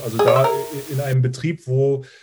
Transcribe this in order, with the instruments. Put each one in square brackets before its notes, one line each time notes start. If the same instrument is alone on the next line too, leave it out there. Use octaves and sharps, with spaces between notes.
[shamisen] G#4
C#5
E5
A#4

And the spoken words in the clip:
Also da in einem Betrieb, wo